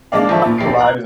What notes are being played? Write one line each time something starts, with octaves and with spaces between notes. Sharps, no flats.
G#3 A#3 D4 D#4 D5 F5
G#1 F3 E5 A5 C#6
A#2
A#1 G4 C#5 C7 D7
A#5 F#6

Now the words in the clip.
particulares,